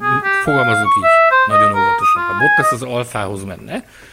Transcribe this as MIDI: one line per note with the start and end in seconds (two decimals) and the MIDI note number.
0.02 0.17 68
0.24 0.41 67
0.47 0.81 77
0.85 0.96 85
1.03 1.27 76
1.31 1.44 72
1.51 1.68 75
1.75 1.96 70
2.01 2.16 87
2.16 2.37 65
2.40 2.57 80
2.62 2.71 75